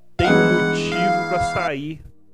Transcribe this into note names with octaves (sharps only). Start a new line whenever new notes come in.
F5
G2 E3 G#3 B3 D#4 F#5
F5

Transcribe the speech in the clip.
tenho um motivo para sair